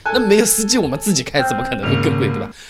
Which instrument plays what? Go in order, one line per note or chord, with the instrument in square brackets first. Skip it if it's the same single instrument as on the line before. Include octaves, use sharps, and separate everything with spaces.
[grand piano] A4 G#5 [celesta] A5 F#6 G#6
[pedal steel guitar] C4 [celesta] G5 F6 G6
[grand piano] G#1 A#3 [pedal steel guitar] C#3 [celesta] F6 F7